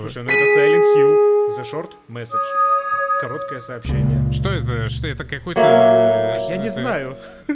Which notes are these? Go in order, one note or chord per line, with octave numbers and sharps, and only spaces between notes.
G#4 B6 D#7
C#5 D#6
C#2 A#2
F#3 A#3 E4